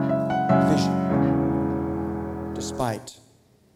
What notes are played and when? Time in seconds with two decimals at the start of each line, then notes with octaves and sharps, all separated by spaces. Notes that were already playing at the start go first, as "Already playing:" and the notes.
Already playing: F#2 C#3 G#3 C#4 E4
0.09 E5
0.30 F#5
0.49 F#2 C#3 G#3 C#4 E4 E5
1.09 E1 E2 C#3 E3 C#4